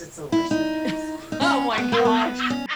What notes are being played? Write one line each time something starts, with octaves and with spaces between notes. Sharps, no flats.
E4
D#4
D#4
C#4
B3
A#3
B3
C#4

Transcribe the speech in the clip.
It's the worst of times. Oh my gosh.